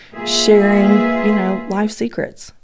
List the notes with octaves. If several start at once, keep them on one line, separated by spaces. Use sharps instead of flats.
G#3 A#3 F4 G#4 B4 E5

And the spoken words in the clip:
sharing, you know, life secrets.